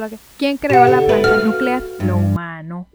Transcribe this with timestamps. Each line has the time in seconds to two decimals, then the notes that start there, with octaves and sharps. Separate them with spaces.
0.70 B2 G4 F#5
0.87 D3
1.09 B3 E4 B4
1.24 F#4 F5 F6
2.00 G2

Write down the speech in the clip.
lo que ¿Quién creó la planta nuclear? Lo humano.